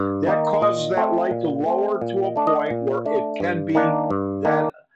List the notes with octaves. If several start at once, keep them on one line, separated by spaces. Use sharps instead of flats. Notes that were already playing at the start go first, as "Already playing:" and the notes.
Already playing: G2
D#3 A#3 D#4
A#2 D#5
A3 C4
A#2
A3 C4
A#2
D#5
A3 D4
D#5
A#2
A3 D4
G2
D#3 A#3 D4
G2
D#3 A#3 D4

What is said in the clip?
that causes that light to lower to a point where it can be then